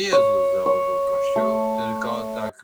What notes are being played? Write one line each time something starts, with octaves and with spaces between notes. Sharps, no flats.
C#5
C#5
A3